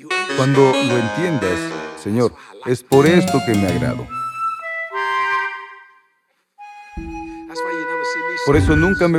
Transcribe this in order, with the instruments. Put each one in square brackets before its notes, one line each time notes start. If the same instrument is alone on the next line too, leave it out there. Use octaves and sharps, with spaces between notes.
[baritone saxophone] F#4
C#3
G3
C#4
G#2
E3
D#2
[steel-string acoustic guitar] F4
F#3
F5
D#4
B2
[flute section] E6
E5
G4 A#5 C6 G#6
[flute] G#5
[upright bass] E4
[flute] B4
[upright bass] F#2 D#4 [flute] G4
[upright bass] D3 D4 [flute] F#6